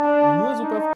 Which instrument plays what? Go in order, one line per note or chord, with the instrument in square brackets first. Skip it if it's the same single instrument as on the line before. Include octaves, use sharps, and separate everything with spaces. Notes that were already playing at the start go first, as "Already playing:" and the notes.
Already playing: [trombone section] D4
D#4